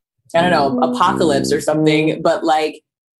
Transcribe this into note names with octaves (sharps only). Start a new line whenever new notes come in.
C2
B3
C2
D#3